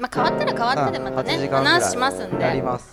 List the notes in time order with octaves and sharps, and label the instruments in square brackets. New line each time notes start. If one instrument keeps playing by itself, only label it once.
[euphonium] C3 [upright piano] D#3 F#3 A3 D#4 A#4
[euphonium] C3
F#2
F#2
[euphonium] F#2 [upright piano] C3 F3 A3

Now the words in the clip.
まあ変わったら変わったでまたうんね。8時間ぐらい。アナウンスしますんで。やります。